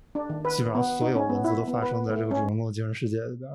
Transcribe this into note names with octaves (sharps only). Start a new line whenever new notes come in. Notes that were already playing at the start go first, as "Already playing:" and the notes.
D4
D#3
B4
B3
D#4
C#4
B3
E4
B3
B4
A3
C#4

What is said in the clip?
基本上所有文字都发生在这个主人公的精神世界里边。